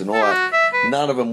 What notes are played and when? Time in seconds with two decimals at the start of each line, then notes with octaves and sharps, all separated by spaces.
0.14 A4
0.22 G4
0.32 F#4
0.53 E5
0.73 B4